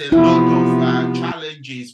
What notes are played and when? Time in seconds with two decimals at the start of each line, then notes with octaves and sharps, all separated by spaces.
0.12 C3 F3 B3 E4